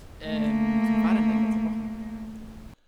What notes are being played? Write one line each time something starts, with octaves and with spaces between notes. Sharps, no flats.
A3 A#3